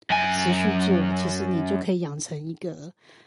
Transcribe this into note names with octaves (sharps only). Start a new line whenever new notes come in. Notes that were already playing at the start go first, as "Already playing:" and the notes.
F#2 G#5